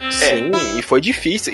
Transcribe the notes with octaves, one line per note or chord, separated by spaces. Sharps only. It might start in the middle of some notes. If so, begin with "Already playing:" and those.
Already playing: C4
E4